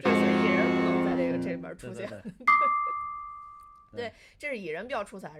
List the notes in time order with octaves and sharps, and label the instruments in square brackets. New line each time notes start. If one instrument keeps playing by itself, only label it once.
[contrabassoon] F2 [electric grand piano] G#2 [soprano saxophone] F#4
[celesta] D6 D#6 C7